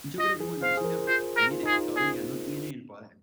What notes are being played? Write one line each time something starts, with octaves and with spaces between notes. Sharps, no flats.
F4 D#5
G#4
C5 F5
G#4
A#4
F4 C5
A#4
F4
D#4 G#4
F4
G#4